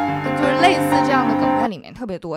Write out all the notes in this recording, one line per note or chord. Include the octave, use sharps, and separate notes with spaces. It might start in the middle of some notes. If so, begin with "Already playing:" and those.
Already playing: G2 F5 G#5
D3
C4
C4
G2
D3
C4 G5 A#5
C4
G2
C4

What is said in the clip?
就是类似这样的梗在里面特别多。